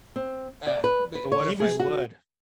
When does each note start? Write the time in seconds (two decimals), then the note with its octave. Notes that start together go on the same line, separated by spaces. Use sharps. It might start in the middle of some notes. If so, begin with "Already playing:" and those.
0.16 C4
0.67 D5
0.84 B4
1.15 B4
1.32 C#5
1.60 G#4
1.80 F#4